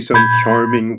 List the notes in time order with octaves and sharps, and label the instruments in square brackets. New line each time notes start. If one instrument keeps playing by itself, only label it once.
[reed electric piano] A#2 B5 G6 G#6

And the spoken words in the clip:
some charming,